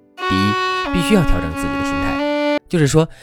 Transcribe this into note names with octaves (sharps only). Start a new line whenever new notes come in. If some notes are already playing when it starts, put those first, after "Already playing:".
F#4
C#4
C#4
D4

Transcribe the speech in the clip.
第一，必须要调整自己的心态，就是说，